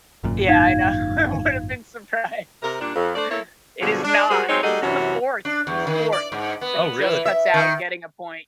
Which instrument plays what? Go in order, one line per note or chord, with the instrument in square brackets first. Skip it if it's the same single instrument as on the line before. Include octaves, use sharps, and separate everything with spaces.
[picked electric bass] G#1 F#2 A#2
[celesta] D#4 F5 G#6
[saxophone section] C3 A#4
A#2 G3 D4
F2
A3 D4 C5 D5
A#3 E4 A4 C#5 E5
G2 B2 D3 F3 F#4 G#4
D4
G3 G#3 F#4 G#4 A#4 C5
F#3 G#3 C4 D#4 C5 C#5
G3 D#4 F#4 G#4 A4 D#5
F#2 C3 E3 C#4 F#4
[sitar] D4
E2
D#3
D5
G#2
B3
E3
E5
D#3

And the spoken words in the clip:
yeah, I know. I would have been surprised. It is not. He's in the fourth. He's fourth. So Oh, he really? just cuts out getting a point.